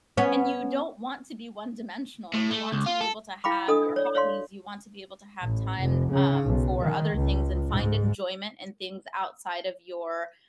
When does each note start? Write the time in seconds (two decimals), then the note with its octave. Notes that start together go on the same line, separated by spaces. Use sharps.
0.17 B3 C#4
2.34 A2
2.51 A3
2.72 C#2
2.86 F4
3.01 A4
3.44 E4 F5 G5 B5 D6
3.68 D4 A4 D#5 D#6
3.96 C#5 D5
4.15 C#5 D5 F5 C6
5.42 A1
5.80 F1
6.11 C#3
6.47 B1
6.82 D#3
7.17 C#2
7.70 G#2